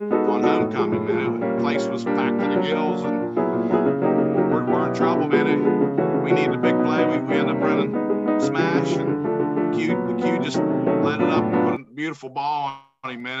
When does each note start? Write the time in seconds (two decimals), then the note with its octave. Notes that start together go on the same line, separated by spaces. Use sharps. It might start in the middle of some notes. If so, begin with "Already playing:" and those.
Already playing: G#3
0.11 B3 D#4 F#4 A4
0.27 G#3
0.43 B3 D#4 F#4 A4
0.60 A2
0.76 F3 G#3
0.92 A2
1.08 F3 G#3
1.24 A#2
1.41 G3 A#3 C#4
1.57 A#2
1.74 G3 A#3 C#4
1.90 A#2
2.06 G3 A#3 D4
2.22 A#2
2.39 G3 A#3 D4
2.55 F#3
2.72 A#3 D4
2.88 F#3
3.04 A#3 D4
3.20 A#2
3.36 F#3 B3 E4 G#4
3.53 A#2
3.70 F#3 B3 E4 G#4
3.86 C#3
4.02 F#3 A#3 D#4 G4
4.18 C#3
4.35 F#3 A#3 D#4 G4
4.51 B2
4.67 F#3 B3 E4 G4
4.83 B2
5.00 F#3 B3 E4 G4
5.16 D3
5.32 F3 G#3 B3
5.49 D3
5.65 F3 G#3 B3
5.81 C#3
5.98 E3 A3 C#4 F#4
6.14 C#3
6.30 E3 A3 C#4 F#4
6.46 B2
6.63 F#3 B3 D#4
6.79 B2
6.96 F#3 B3 D#4
7.12 C3
7.28 D#3 G3 A#3 C#4
7.44 C3
7.61 D#3 G3 A#3 C#4
7.77 G#3
7.93 B3 D#4
8.10 G#3
8.26 B3 D#4
8.42 C#3
8.58 E3 G3
8.75 C#3
8.91 E3 G3
9.07 D3
9.24 F3 A3 D4
9.40 D3
9.56 F3 A3 D4
9.73 A#2
9.89 F#3 B3
10.05 A#2
10.22 F#3 B3
10.37 C3
10.54 D#3 F#3 A3 C#4
10.70 C3
10.86 D#3 F#3 A3 C#4
11.03 A2
11.19 F#3 B3 D4 F4
11.36 A2
11.52 F#3 B3 D4 F4